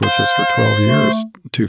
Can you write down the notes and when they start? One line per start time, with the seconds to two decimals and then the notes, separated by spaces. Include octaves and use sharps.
0.03 C5 F5
0.83 A3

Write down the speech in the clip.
with us for 12 years, two